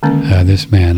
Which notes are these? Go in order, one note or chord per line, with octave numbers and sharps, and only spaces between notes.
D3 D#3 G#3 A#3 C#4